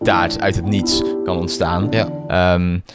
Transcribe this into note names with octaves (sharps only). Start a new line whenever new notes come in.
A2 E3 D4
B3
D4
E4
G4
E2 D3 D4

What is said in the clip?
taart uit het niets kan ontstaan. Ja. Um,